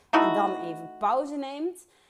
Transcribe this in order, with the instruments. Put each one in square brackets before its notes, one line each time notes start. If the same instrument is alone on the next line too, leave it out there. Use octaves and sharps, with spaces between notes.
[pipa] A3 D#4 E4 F#4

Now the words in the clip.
en dan even pauze neemt.